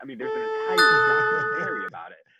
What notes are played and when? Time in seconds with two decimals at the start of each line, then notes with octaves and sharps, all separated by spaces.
0.23 A4
0.78 D#6 F#6 A6